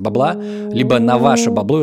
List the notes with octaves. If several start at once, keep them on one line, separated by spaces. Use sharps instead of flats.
G#3
A#3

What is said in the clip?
бабла, либо на ваше бабло